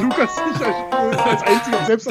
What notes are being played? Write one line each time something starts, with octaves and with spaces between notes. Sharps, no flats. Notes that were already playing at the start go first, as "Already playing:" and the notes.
Already playing: G#3
F#4
E4
F3
C4
A#3
A#3
F#4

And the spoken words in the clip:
Lukas nicht als, als einziger selbst